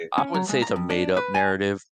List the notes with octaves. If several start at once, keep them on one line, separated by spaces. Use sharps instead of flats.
C#4
F#3
G#3
A#5
F2
D4
B4
G#5